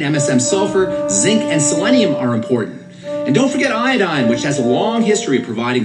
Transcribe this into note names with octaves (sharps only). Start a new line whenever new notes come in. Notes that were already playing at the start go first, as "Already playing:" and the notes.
D4
D#4
D4
D4
D4
A#3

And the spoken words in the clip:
MSM sulfur, zinc, and selenium, are important. And don't forget iodine, which has a long history of providing